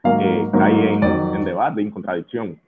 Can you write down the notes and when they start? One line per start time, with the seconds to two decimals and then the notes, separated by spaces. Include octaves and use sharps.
0.04 G#2 F#3 A#3 F5
0.53 G#2 F#3 A#3
1.02 F2 D#3 F#3 D5